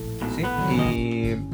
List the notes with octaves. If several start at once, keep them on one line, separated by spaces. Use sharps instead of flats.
G#2 B2
B3 B4
D3 D#3 F#3
C#3 D#5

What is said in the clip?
Sí, y